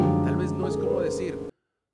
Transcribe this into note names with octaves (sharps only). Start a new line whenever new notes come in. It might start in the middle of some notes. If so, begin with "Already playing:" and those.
Already playing: F#2 D3 F3 G#3 F4 G4
G#4
A4
A#4
B4
A#4 C5